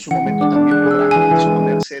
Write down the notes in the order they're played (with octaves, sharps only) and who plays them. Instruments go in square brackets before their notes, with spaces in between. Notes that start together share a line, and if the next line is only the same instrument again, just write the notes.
[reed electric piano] E3 [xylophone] F#5
[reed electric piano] G#3
[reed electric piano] D4 [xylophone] D6
[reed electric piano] D4
[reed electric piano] G#4 [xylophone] F#6
[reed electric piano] G#4 [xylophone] E6
[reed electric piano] G#4
[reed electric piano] E3 [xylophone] G#5
[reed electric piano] E3
G#3
G#3